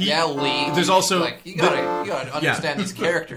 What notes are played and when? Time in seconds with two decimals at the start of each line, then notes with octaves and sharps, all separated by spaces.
0.36 D3 F3 D4 A4 C5
1.59 F3 D4 A4 C5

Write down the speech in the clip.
yeah, Lee. there's you- also- like you gotta you gotta understand these characters.